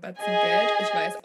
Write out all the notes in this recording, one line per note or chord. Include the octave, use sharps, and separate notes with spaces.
G#4 D#5 G#5